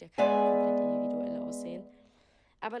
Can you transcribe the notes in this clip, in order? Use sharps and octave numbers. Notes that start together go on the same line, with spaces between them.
G#3 B3 D5 E5 G#5